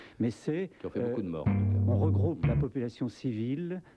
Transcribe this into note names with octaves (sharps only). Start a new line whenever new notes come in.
G2 G3 A#3
C#2 D3 E3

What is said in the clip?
mais c'est... Qui ont fait beaucoup de morts, en tout cas. On regroupe la population civile,